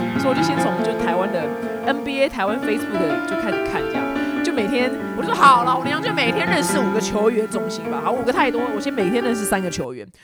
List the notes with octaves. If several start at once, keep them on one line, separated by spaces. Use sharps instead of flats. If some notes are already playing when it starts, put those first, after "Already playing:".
Already playing: A#2 F3 G3
C#3
E3
F3
A3
A#3
A#3
A3
A#3
C#4
D4
D4
E4
F4
E4
G4
A4
C#4
D4
D4
C#4
A3
G3
E3
F3
E3
C#3
E3
F3
F3
G3
A3
A#3
C#4
D4
C#4
G4
G4